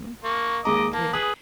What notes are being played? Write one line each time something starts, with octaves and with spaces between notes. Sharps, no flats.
A#3 C#6
D#2 G#3 D#5 A#5 D6
A#3 A5
G#4 B4 D#6